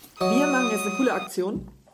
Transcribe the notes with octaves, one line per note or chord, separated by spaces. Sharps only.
F#3 D#5 D#6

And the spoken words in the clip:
Wir machen jetzt eine coole Aktion